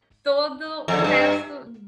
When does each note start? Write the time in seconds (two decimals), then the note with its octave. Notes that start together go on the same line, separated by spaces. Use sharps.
0.88 F2
0.94 D3
0.99 E2
1.04 G2